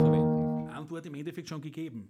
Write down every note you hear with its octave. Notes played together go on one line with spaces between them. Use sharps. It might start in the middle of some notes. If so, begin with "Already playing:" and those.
Already playing: D#3 A#3 D#4